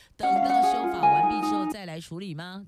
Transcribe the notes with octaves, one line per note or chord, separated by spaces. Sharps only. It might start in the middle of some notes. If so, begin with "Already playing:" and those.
C#4 F#5
F5
C#4
F#5
G#4
F4
A#4 G#5
D#4
D#4